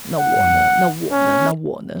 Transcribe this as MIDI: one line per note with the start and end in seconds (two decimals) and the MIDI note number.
0.19 0.89 78
1.12 1.49 61